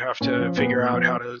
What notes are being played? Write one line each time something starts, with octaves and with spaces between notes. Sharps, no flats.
A#2 C#4
F3
A#2 B3
A#2
F3